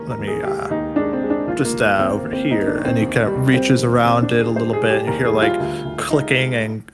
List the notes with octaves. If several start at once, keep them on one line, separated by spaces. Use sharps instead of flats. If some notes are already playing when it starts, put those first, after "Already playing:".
Already playing: D#2 G#3 A#4
A#4
D#2
G#4
G#3 G4
D#2 D#4
G#3 D4
C4
G#3
D4
D#2 F4
A#3
D#2
D#2 C4
A#3
D#2
C4
D#2 D#4
D4
D#3
C4
D#2
G3
G3 C4
D#2
D#2 C4
D4
D#3
G#4
G3 C5
G#4
G3
G4
D#2 A#4
G#4
G3
F4
D2
D2
G#3 D#4
G#3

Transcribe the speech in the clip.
let me uh, just uh, over here. And he kind of reaches around it a little bit. And you hear like clicking and,